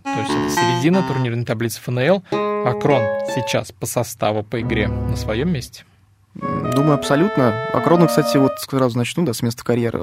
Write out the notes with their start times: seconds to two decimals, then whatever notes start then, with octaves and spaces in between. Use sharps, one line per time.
0.06 C#4
0.28 D2
0.56 F3
0.93 C3
2.32 G#3
2.90 C#5
3.28 A5
4.58 C#2 G#2 B2 B3
6.42 E2 C#5
6.64 D#5 E5
7.04 A4
7.76 A#3 A4
7.94 D5 D#5
8.23 D5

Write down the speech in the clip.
То есть это середина турнирной таблицы ФНЛ. Акрон сейчас по составу, по игре на своем месте. Думаю, абсолютно. Акрону, кстати, вот сразу начну, да, с места карьеры.